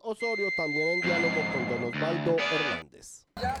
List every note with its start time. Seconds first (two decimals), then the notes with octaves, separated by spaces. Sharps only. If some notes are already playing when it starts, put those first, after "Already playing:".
0.21 C7
1.04 F2 G#2
1.94 D2
2.39 B3 G#4 D5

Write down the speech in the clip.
Osorio, también en diálogo con Don Osvaldo Hernández.